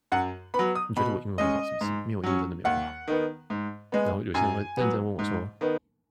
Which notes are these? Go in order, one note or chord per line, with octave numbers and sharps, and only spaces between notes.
F#2 F#5
B3 B5
F#3
D#6
B2 B5
G#3 C#4 D#5
G#2
F#3 C#4
D#2 F#5
D#3 B3
G#2
G#3 B3
F#2 G#5
F#3 B3
G#2
D#3 B3